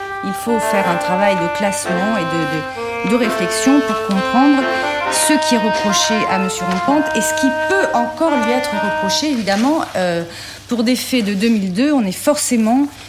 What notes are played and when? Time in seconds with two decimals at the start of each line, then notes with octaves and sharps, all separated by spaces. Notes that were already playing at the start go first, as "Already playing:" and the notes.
Already playing: G4
0.47 D4
0.61 A3
0.72 A#3
0.83 C4
0.92 D4
1.85 F3 A3 C4
2.76 A#3
3.22 C3 F3 A3
4.14 C4
4.60 F3 A3 C4
4.83 D4
5.01 F4
5.05 G3 C4 D#4
5.89 F4
5.98 D#4
6.14 F4
6.28 A4
6.58 F4
6.74 F4
6.90 D#4
8.27 D4
8.73 D#4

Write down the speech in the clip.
il faut faire un travail de classement et de, réflexion pour comprendre ce qui est reproché à M. Rompante et ce qui peut encore lui être reproché. Évidemment, euh, pour des faits de 2002, on est forcément